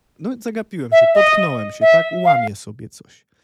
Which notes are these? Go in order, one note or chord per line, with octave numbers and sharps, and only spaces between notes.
E5
D#5
E5
F5